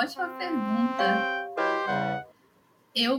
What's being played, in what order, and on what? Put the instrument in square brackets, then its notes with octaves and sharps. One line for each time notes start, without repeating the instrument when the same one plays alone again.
[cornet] C4
[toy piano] G4 C#5 F5 [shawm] G5
[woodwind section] F#3 E4 [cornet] G4 [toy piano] B4 D#5 [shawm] C5
[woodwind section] E2 C#3 G3 [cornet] F#5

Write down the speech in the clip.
ótima pergunta. Eu